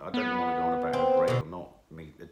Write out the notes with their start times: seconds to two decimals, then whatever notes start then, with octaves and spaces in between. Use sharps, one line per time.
0.14 B3
0.93 C4
1.28 B2 D3